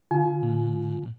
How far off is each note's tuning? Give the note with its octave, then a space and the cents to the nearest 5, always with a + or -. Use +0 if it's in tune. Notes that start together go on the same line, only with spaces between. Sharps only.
D3 +10 F4 +0 G#5 +35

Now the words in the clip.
hmm.